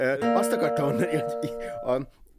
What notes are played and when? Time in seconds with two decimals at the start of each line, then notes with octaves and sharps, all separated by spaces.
0.22 A#3 D5 F5 E6